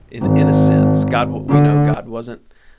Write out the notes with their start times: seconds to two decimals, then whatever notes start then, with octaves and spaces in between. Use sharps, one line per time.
0.22 G#1
1.48 D3